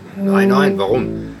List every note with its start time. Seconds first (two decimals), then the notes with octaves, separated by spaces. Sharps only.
0.17 G3
0.88 A1